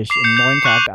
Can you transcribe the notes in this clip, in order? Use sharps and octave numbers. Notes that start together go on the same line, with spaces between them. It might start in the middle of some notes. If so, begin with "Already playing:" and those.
D6 C7 F7
G6 C#7
G6 F7
C#6 F#6 C7 F#7